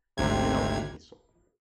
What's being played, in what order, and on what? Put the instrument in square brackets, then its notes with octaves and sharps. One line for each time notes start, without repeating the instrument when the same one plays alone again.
[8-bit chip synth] G#1 D2 G#6 [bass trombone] C3